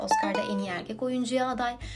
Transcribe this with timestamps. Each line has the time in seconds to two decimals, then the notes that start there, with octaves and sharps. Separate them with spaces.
0.11 A5
0.23 D#4
0.34 B4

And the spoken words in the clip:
Oscar'da en iyi erkek oyuncuya aday.